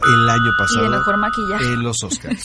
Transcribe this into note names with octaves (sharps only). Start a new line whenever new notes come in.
D#6 E6 F#6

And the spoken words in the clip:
el año Y pasado. de mejor maquillaje. En los Oscars.